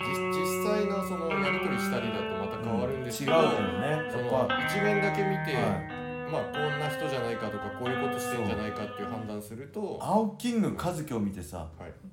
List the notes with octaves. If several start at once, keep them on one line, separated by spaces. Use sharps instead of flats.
F#3
G3
F#3
G3
A3
B3
A3
B3
C4
D#3 D#4
B3
C4
B3